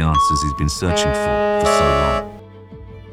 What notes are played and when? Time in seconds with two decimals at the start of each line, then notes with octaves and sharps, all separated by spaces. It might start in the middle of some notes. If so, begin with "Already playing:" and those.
0.15 C#6
0.87 G#3
1.65 C#5 D5 E5